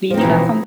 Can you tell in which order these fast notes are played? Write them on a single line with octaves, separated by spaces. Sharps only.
F3 C4 D#4 E3 B2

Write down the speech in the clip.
weniger vom